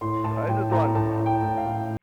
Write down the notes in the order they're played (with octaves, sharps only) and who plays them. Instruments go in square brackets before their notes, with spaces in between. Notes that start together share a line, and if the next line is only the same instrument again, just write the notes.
[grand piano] A2 C6
A2 A5
A2 G5
A2 A#5
A2 A5
A2
G5
A2
F5
A2